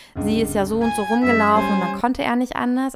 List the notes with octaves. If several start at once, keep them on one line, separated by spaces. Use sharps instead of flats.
G1 C#2 G2
G#5
F#2 G#3 E5
G3 C#4 C5 C#5 G#5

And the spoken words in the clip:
sie ist ja so und so rumgelaufen und dann konnte er nicht anders.